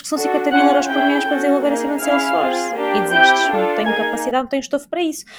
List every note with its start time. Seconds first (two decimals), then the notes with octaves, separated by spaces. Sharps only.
0.15 D4 F#4 A4
0.51 C#4 F4 G#4 F#5 F#6
0.88 C#4 E4 G#4 G5 G6
1.25 C#4 F#4 A4
1.62 A#3 D#4 G#4
2.00 C#4 E4 G#4 F5 F6
2.37 C4 F4 G#4
2.74 A#3 D4 G4
3.10 C4 E4 G4 G5 G6
3.48 D4 F4 A4
3.85 A#3 D#4 G#4 G#5 G#6